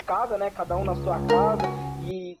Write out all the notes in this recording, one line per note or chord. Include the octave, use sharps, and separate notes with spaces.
C#2
D4 A#4
F#4 G#5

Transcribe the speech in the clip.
casa, né? Cada um na sua casa. E,